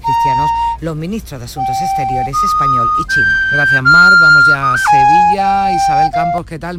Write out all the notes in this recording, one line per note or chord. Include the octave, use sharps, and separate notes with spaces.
A#5
G5
D#6
G6
F6
D#6
G6
G#5
G5
F5